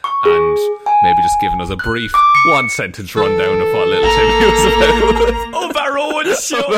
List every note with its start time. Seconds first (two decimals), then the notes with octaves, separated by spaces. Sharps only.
0.04 C#6
0.25 G#4
0.86 G#5
1.79 F#6
2.14 D6
2.35 C#7
3.17 E3 A4
4.03 A1 A#3 A#5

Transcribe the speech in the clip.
and maybe just giving us a brief one sentence rundown of what Little Timmy was about of our own of show.